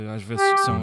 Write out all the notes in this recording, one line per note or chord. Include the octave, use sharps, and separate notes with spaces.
G4